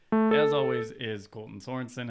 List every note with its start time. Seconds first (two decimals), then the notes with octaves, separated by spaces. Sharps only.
0.12 A3
0.31 A4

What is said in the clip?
as always, is Colton Sorensen.